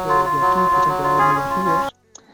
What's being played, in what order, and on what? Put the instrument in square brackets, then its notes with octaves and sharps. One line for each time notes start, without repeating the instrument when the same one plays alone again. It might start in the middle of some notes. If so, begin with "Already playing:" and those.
Already playing: [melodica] F#3
F4
F4
F#3
F4
F#3
F#3
F4
C#4 G#4
C#4
F4
C#4